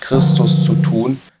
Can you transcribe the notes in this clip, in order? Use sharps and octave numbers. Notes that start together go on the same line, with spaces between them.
D3 F3 F#3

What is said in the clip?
Christus zu tun,